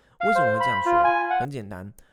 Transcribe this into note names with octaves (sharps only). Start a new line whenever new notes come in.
F5
C5
B5
F4
G#5
F#5